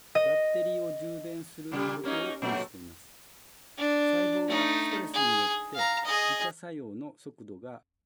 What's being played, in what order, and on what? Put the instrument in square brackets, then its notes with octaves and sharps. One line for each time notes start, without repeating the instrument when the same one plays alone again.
[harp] D#5
[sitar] A#2 C#3 G3
A#3 C#4 D#4
A#2 F#3 A3
[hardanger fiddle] D4
A3 D#4
G#4
F5 A#5
G#4 D#5